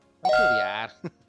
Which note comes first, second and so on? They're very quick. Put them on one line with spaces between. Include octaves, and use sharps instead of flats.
F#5 D#5 F6